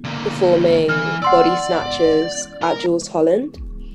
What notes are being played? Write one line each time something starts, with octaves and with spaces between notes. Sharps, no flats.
D3 A#3
E3 F6
D5 F#5 C6 E6
A#4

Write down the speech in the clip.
performing Body Snatchers at Jools Holland.